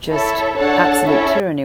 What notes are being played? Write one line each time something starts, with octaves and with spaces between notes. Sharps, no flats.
E4 A4 C#5 E5
D4 A4 C#5 F#5 A5
C#4 E4 A4 C#5 E5